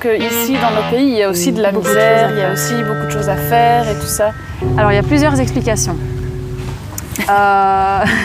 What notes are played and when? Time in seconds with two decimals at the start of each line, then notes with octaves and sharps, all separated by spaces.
0.20 A#3
0.54 E2
1.30 F3
1.84 D3 G4 C5 E6 G6 A#6
4.62 G1 C3 F#4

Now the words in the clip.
qu'ici, dans nos pays, il y a aussi de la misère, il y a aussi beaucoup de choses à faire et tout ça. Alors, il y a plusieurs explications. Euh,